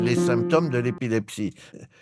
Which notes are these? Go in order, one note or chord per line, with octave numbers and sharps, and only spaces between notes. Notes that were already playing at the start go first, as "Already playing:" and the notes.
Already playing: F3
F3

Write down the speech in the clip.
les, symptômes de l'épilepsie.